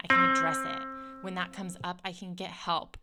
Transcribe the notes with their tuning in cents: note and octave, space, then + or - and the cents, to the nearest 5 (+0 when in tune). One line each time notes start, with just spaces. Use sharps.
C4 +25